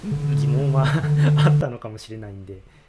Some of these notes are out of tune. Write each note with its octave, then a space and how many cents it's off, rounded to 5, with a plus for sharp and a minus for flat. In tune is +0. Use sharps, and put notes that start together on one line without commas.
D3 -35
D3 +15